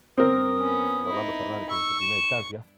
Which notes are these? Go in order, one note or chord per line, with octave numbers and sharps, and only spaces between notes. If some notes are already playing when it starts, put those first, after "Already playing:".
C4 A#4 D#6
B3 C#4
D#4 E4
C#6 E6
E7